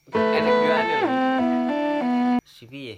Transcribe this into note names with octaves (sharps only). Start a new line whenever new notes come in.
A3 B4
A3
B3 B4
A4
C4
B3 E4
D4
B3